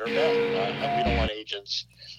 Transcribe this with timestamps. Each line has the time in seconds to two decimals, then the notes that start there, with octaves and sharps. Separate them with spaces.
0.06 D2 C#3 A#4
0.79 F5
1.06 C#2 F#2 C#3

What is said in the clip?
or bad. You know, I, we don't want agents,